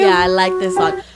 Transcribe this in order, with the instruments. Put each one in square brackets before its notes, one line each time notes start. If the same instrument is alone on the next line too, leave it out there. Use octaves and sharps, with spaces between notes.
[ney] F#4
[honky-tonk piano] G4